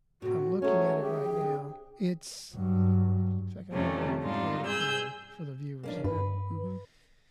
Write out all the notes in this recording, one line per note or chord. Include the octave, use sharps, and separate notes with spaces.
A2 C3 F#4
F#3 G#3 A3 C#4 A4 C#5
G4 G#4 E5
G5
C3 D4
G2 F#3
F2 C3 G3 A3 C#4
G#2 C3 G3 D4 D#4 F4
G#4 E6 G6
A#3 C#4 D4
G2 B4